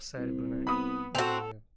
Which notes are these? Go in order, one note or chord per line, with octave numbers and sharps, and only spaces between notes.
C2
B3 B5 D#6
C4 F#4 A4 F7